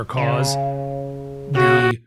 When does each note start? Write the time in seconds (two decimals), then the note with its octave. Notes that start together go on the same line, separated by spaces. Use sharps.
0.17 C#3
1.55 C#3 F#4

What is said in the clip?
a Cause. The